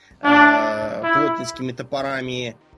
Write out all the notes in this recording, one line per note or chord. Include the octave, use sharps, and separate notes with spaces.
D4
E4